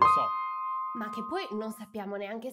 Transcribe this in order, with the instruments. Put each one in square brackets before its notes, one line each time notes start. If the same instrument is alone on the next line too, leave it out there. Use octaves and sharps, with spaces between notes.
[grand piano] C6 D#6